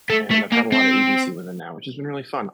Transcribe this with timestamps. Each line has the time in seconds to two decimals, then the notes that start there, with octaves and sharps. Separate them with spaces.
0.10 A3
0.31 A3
0.52 A#3
0.72 C4